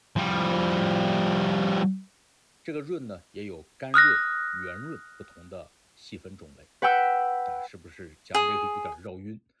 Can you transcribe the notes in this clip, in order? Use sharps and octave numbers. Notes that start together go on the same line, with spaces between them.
F3 G3
D#6 F6 F#6 A#6
B4 F#5 G5 E6
G#4